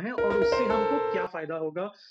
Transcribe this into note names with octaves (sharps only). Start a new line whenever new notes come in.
A#4
A#4
A#4
C5
A4